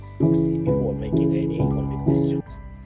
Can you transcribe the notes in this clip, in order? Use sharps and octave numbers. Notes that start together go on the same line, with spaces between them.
C#3 E3
C#2 B4
C#3 E3
C#2
C#3 E3